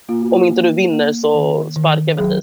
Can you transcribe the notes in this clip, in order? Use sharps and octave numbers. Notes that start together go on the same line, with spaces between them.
A#3 F4
F#4
F4
A#3
A#3
D#3
D#3
F#3 G#4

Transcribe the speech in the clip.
om inte du vinner så sparkar vi dig.